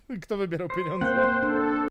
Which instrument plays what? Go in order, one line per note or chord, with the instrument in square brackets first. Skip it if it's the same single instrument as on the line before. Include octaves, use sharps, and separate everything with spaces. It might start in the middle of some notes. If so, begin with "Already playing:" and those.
[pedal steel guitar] C5
[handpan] A#3 C4 [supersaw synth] C5 [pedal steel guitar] F#5 G5
[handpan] D4 [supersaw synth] A4